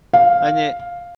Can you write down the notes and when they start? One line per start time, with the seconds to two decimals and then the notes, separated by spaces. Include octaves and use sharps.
0.13 F5